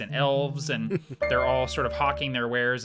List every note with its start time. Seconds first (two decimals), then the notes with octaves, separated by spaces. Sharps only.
0.09 D3
0.34 D#3
1.21 D2 D5 C7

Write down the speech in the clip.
and elves, and they're all sort of hawking their wares.